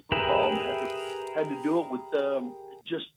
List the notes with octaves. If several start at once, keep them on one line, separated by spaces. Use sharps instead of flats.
G4 G#4 A#4 B4 E5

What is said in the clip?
football and had to had to do it with um, just